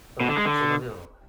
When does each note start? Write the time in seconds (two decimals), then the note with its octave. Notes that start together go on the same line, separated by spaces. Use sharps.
0.20 B2
0.29 D3
0.37 G#3
0.45 D3